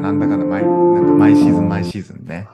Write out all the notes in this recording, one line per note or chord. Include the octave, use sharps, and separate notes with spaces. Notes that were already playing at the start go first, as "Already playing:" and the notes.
Already playing: D3
C4
F3
D3
F2